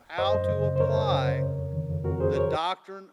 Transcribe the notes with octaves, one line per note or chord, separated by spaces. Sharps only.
F#2 C5 D#5
F#2
C#3
C#3
C5
F#2 A#4 C#5
F#2
C#3
C#3
F2
F2
D#3
F2
F2 F#4 A#4
F2 G#4 C5
A#4 C#5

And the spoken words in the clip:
how to apply the doctrine